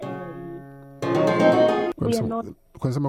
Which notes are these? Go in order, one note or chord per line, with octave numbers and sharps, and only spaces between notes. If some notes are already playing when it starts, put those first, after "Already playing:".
C#3
C#3 F3
D#3 F#3
F3 G#3
C4 D#4
D#4 F#4
F4 G#4